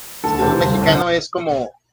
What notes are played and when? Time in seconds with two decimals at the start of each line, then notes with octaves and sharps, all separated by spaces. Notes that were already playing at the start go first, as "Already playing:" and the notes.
0.24 D2 A4
0.41 C3 E3 C5
0.60 G1
0.82 D3